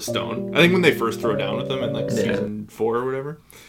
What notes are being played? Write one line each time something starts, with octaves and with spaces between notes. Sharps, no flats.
A#2 D5
G3
A#2
G3
C#3 D5
C#5
B4
G3 C#5
C#5
C#3 D5
C#5
B4
G3
A#4
B4